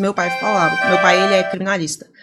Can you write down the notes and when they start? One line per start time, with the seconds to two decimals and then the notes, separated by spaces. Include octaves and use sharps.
0.19 C5 G5
0.81 D5 E5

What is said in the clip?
Meu pai falava, meu pai ele é criminalista,